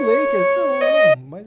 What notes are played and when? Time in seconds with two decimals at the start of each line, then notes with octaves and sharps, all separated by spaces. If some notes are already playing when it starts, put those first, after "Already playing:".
Already playing: C#5
0.81 D#5